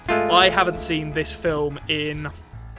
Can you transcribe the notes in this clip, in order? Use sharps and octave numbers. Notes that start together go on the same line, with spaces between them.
G#3 A3 F4